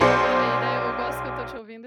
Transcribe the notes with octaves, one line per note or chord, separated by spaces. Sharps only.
B1 G#4 C5 D5 C#7